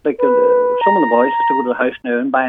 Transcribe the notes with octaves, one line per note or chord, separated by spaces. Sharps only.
B4
A#5